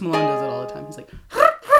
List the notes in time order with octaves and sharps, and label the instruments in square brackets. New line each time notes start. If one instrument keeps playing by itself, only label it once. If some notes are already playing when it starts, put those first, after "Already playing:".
[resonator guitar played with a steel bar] G#3 G#4 D5 D#5 G#5